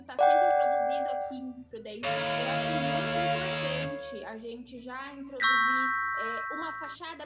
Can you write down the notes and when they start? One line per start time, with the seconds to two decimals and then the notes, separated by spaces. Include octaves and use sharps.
0.19 D5 F#5 G5
2.04 D#2 E4 A4 C#5 F5
5.40 C#6 E6 G6 A#6 B6